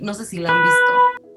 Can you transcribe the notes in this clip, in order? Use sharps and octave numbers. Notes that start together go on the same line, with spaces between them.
B4